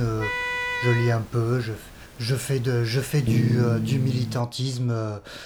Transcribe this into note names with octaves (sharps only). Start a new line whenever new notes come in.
B4
A2 D#3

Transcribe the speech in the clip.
euh, Je lis un peu, je, je fais, de, je fais du, euh, du militantisme euh,